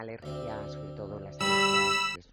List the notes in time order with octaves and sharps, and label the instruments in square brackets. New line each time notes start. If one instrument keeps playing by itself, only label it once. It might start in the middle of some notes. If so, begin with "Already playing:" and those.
[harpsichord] D2 C4
[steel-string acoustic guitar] G3 [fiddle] B5 [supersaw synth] E6